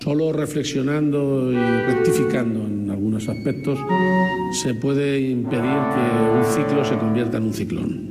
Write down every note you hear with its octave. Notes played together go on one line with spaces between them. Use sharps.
G4 B4
A3 F#4
C#7
G#4
F#3 A#5
A2 D3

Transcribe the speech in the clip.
Solo reflexionando y rectificando en algunos aspectos se puede impedir que un ciclo se convierta en un ciclón.